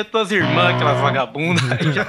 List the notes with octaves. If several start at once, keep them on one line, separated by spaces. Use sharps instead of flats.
B1 B2